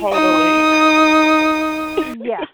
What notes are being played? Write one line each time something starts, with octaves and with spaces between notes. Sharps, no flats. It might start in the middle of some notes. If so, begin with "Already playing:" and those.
D#4 D#6